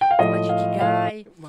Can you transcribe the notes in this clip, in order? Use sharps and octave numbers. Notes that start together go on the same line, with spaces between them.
G5
F5
A2 F3 D#5
F5
A2 F3 F5